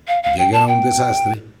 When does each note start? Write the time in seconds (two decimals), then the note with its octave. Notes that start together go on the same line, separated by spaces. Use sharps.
0.08 F5
0.23 F5
0.38 G5
0.52 A5
0.68 G5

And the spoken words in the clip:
lleguen a un desastre,